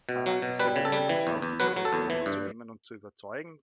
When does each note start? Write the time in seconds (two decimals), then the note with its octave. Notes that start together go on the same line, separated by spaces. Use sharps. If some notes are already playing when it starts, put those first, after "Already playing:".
0.09 B2
0.26 F#3
0.42 B2
0.59 G3 B4
0.76 C#3
0.85 A4
0.92 G3
1.09 E3
1.27 E2
1.42 E2
1.60 F#3 B4
1.76 F#3
1.85 A4
1.93 E2
2.10 E3
2.26 G2